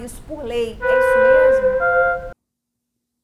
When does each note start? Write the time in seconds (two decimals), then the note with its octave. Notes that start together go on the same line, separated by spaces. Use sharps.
0.82 B4 C5
1.81 F5